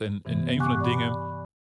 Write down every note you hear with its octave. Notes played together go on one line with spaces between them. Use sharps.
G2 C3 E3 B3
G4 F#5 G#5 C#6 D6 F#6
D5 B5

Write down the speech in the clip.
En, en een van de dingen